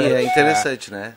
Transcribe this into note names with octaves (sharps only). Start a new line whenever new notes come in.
D5
A#4
C5
A4
F#5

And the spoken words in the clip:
E, e é interessante, é, né?